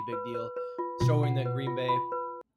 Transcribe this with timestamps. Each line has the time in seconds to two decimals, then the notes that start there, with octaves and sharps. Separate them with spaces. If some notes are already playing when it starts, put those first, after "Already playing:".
Already playing: B5
0.12 B4
0.34 B4
0.57 B4
0.78 F4
1.00 B2 F4
1.23 F#5
1.45 B4
1.67 F4
1.89 B5
2.12 B4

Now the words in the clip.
big deal, showing that Green Bay